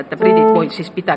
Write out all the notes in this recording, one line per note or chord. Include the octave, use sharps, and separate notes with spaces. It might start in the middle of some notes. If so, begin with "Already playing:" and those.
A3 A4